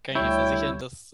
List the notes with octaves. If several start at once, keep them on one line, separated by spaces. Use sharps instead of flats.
D2 D3 G3 E4 C#5 G5